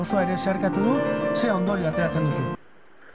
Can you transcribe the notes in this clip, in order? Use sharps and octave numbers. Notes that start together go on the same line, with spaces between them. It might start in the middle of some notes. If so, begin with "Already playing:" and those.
Already playing: A1
C4 G4
C4
F3
D3
C3 A#4
C5
E3
D5
A3 C5
E3 D5
A#3
A#3
E2
A#3
D5
D2 C5
A3 C5
F3 C5